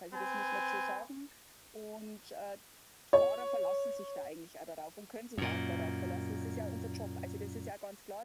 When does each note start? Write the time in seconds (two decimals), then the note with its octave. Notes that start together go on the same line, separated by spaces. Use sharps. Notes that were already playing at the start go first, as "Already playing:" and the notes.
0.14 C4 B4 G#5
3.13 C#5
5.38 F#2 A#2